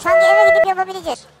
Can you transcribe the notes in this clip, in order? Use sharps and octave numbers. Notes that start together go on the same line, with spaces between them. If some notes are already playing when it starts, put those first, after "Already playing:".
E5